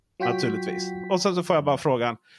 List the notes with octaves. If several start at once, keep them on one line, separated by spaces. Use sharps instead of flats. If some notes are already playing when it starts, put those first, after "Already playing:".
F#3 F4 F#4 G5 B6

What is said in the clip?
Naturligtvis. Och sen så får jag bara frågan.